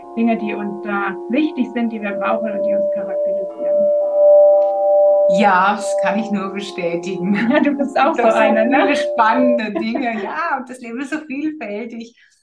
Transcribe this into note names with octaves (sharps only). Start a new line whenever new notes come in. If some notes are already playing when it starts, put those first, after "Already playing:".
Already playing: F3 A#3 C#4 F#4
F3 A#3 C#4 F#4
F3 A#3 C#4 F#4
F3 A#3 C#4 F#4
E4 A4 D5 F5
E4 A4 D5 F5
E4 A4 D5 F5
E4 A4 D5 F5
G3 B3 D4
G3 B3 D4
G3 B3 D4
G3 B3 D4
C#4 F4 G#4
C#4 F4 G#4
C#4 F4 G#4
C#4 F4 G#4
D4 G4 C5 F5
D4 G4 C5 F5
D4 G4 C5 F5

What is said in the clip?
Dinge, die uns da wichtig sind, die wir brauchen und die uns charakterisieren. Ja, das kann ich nur bestätigen. Ja, du bist auch so eine, ne? Viele spannende Dinge, ja, und das Leben ist so vielfältig.